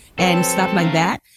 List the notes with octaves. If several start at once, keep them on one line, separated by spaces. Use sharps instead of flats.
F3 C4 F#4 A4 B4 C#5 G5
A3 C#4 A#4 F5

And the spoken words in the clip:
and stuff like that.